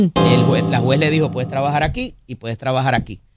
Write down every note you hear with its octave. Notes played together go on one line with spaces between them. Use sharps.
A1 G2 C5 G#5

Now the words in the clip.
el jue- la juez le dijo, puedes trabajar aquí y puedes trabajar aquí.